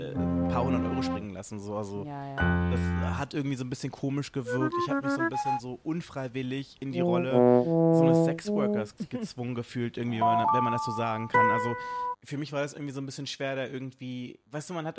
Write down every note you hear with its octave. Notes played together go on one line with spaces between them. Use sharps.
F2 C4
F2 F#6
B4
D#4
F4
C#4
C#4
E4
G#5
G#5
F3
B2
E3
G#3
F5 B5
A5 D6
B4 B6